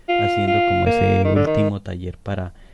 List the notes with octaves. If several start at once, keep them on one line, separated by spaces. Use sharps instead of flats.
F4
F4
A#3
D#3
D3
D#3